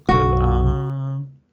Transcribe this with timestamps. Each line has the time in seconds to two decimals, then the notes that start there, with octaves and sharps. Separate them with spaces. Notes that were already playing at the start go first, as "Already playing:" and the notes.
0.09 B1 F#2 F#4